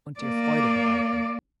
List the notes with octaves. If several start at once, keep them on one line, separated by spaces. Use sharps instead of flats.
A#3 D5